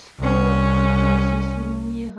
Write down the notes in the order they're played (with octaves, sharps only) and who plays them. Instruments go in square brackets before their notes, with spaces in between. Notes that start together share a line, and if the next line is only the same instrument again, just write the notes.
[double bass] C2 C#4